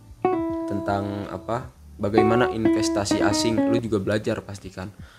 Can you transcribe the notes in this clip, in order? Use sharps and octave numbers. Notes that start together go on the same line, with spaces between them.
F#4
E4
F#4
E4
D#4
E4
D#4
C#4